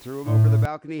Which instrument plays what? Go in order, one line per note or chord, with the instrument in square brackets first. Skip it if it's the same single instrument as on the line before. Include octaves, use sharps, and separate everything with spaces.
[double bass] A2